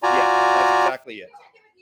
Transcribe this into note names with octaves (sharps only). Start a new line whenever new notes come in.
F4 F#4 D5 G#5 A#5